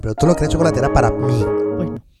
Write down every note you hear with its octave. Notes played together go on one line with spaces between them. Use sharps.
F5
C#4 A#4 D#5
G#2
G#3 C#5
D#5
G#2 G#4 C#5
C#4 G#4 C#5
G#2
G#4 C#5
G#3
A#4
G#4 C#5
G#2
A#3